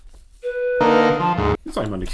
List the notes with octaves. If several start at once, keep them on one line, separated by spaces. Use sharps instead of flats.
B4
D3 A#3 D#4
F3 A5
D2 G#2 G#4